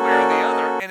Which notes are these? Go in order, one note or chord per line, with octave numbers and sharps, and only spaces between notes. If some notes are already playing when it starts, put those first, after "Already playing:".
Already playing: A#3 C#4 F#4 A4
D5
D#5
D#5